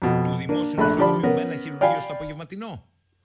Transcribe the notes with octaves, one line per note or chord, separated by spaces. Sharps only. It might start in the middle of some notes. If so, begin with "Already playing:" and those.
F2 B2
A#3 D4
A#1 A3 D4 B5 F#6
D3 F3 G4 D5 A5 B5
B3 C#4 A#4
D5 F5 G5 G#5 B5